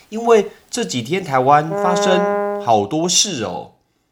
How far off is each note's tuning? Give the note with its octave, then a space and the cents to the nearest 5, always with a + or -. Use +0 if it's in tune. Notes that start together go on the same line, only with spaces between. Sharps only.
G#3 -35